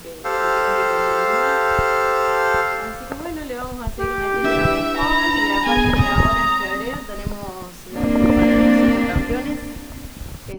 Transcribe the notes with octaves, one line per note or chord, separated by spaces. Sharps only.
G4 A4 C5 F5
G4
D4 E4 B4 E5
A#5 B5
B3 G#4 G#5
C4 C#5 A#5 D#6
A#3 C4 D4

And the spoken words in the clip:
que, que quieren que continúe. Así que bueno, le vamos a seguir metiendo lo mejor y aparte ahora en febrero tenemos la Copa de Supercampeones que